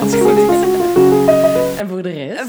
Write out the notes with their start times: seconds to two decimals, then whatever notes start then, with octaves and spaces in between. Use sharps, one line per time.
0.01 C#3 G#3
0.13 A#4
0.21 F#4
0.25 G#4
0.37 G#4
0.49 F4
0.64 F#4
0.80 F4
0.96 C#3 F#3 F#4
1.12 G#4
1.28 D#5
1.44 D#5
1.55 B4